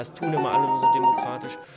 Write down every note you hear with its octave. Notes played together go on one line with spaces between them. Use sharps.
B4 G5
F#4 A5
D#4 A#5
D#4 A#5
B4 A#5
F#4
A#5
D#4
G5
G#5
D#4
B4